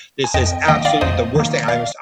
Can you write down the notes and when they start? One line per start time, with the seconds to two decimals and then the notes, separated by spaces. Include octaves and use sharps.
0.24 G#5
0.34 F2 D#5 G5
0.68 D#3 A#3 D#5 G5
0.85 D5 F5
1.01 F2 C5 D#5
1.35 D#3 A#3
1.68 D5 F5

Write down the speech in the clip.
This is absolutely the worst thing. I was.